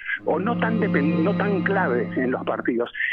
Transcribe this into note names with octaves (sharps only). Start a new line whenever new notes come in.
G#2 F3 A#3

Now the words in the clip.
o no tan no tan clave en los partidos.